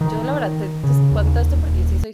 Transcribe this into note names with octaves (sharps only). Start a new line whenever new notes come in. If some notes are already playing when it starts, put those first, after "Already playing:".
D#3
C#3
D#2
D#1